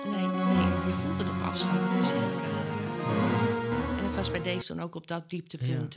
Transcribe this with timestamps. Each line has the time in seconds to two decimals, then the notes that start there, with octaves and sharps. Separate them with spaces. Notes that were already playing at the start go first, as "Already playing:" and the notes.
Already playing: C#4
0.13 F#3
0.34 F#3 C#4
0.46 B3
0.55 F2 C#4
0.77 F#2
0.98 F#2
1.19 F3
1.40 F3
1.60 F#3 A#3
1.82 F#3
1.90 B3
2.03 C#3 A#3
2.24 C#3
2.44 G#2
2.66 G#2
2.86 F3
2.99 D#4
3.08 G#2 C#4
3.19 B3
3.29 A#2 A#3
3.51 A#2
3.72 D#2 B3
3.79 C#4
3.88 D#2 B3
4.13 A#2
4.34 A#2